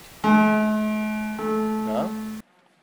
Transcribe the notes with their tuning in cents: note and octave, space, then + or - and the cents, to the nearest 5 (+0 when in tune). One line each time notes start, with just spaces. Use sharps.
A3 -45
A3 -20